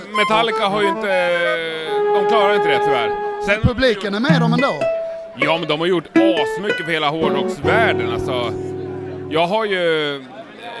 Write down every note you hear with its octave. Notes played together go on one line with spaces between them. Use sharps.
C6
E3
A4
D#3
E4
A3
G#5
C5
D#5
G#4 G#5
E3
B4
E5
C#5
E4
A4
B4
G3 A3 A#3 F#4 C#5
G2 C#3 E3 F#4 G4 A#4